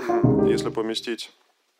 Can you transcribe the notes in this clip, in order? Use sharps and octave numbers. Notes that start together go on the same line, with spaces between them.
F4
C#2 C3 D#3
G4